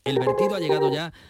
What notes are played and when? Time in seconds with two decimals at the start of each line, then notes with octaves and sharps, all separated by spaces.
0.06 G#4
0.16 G4 A#4
0.27 G#4 C5
0.38 G#4 C5
0.69 G4 A#4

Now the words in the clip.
El vertido ha llegado ya